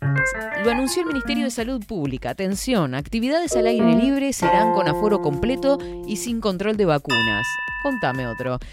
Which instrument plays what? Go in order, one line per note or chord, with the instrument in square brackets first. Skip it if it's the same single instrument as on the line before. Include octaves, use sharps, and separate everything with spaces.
[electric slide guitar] C#3
C5
A3
D4
G#5
F4
A#4
A#3
[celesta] F#4 A#4 D#5
[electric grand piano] A#3 [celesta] E5
[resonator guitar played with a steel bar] F3 C5
[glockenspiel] B5 D#6 A6 E7